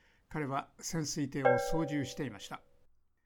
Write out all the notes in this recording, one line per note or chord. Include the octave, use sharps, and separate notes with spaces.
B4 C#5 D5 G5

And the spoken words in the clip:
彼は潜水艇を操縦していました。